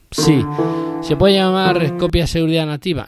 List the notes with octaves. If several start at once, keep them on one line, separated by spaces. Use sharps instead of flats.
D#3
D3
E3
F3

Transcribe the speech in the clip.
Sí. ¿Se puede llamar copia de seguridad nativa?